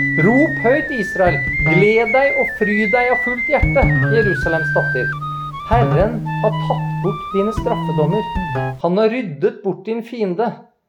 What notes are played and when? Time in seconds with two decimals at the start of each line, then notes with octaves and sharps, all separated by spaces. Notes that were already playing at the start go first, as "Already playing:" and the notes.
Already playing: C#3 B6
0.48 A#6
0.59 B6
0.70 A#6
0.87 A6
1.27 C#3 B6
1.47 D3
1.53 C7
1.59 D3
1.66 D#3
1.79 C#7
2.06 C#7
2.13 C7
2.21 B6
2.29 C7
2.48 A6
2.60 A#6
2.72 B6
2.84 C7
3.10 B6
3.37 C7
3.62 D#3 C#7
3.82 D3
3.90 A#6
3.95 C3
4.02 C#3 G6
4.16 G#6
4.22 C#3
4.35 F#6
4.42 D3 G6
5.13 D6
5.21 D#6
5.52 C#6
5.60 D6
5.72 C3
5.81 C#3
5.91 D3
6.00 D#3
6.26 A5
6.52 B5
6.78 A5
7.05 D6
7.31 D#6
7.57 E3 B5
7.64 A#5
7.72 B5
7.83 A#5
8.09 A#5
8.35 F#3 A5
8.49 B2
8.55 C3 G#5